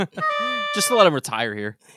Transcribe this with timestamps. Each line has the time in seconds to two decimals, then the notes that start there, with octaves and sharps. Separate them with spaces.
0.21 D#5
0.29 D5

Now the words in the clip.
just to let him retire here.